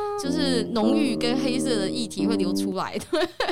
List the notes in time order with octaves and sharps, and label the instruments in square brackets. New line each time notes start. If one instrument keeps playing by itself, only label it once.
[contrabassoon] F2
A2
D#2
G2
G2